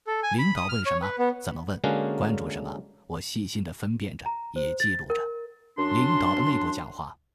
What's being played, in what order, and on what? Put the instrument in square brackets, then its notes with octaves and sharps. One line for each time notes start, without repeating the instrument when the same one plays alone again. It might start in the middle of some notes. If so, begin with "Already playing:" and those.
[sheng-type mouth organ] A4
G#5
B5
D#6
F6
C#5
B4
B3
[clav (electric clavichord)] D3 G#3 A#3 C#4 F#4 A#4
[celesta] A#5
C5
A6
A#4
[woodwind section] F#2 D4 C6